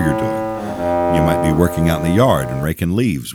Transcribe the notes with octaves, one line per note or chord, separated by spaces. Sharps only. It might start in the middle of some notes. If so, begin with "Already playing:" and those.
Already playing: A2
G#2
F2
F2
F#2
F2
F2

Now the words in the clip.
you're doing. You might be working out in the yard and raking leaves.